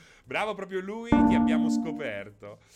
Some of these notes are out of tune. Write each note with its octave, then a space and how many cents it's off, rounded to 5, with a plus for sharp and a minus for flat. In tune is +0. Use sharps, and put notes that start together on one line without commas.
A#3 +0 D4 +0